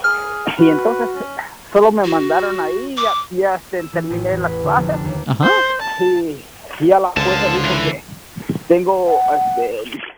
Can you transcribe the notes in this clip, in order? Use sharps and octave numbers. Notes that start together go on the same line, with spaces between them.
G#4 F6
F#4 B4
C#4
F#4
D6
E6
E3
A1
E2
B4
D3
F1
D4
D#2
C5
A5
C#2 D3 F3 F4 A5
E3
F#5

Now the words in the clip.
y entonces solo me mandaron ahí ya ya este, terminé las clases Ajá. y ya la jueza dijo que tengo este